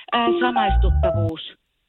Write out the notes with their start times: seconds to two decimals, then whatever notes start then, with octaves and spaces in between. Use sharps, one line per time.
0.12 D6
0.27 F4
0.41 F#6
0.56 G5
0.69 A#1
0.89 D2
1.03 E5
1.14 G#2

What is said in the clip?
samaistuttavuus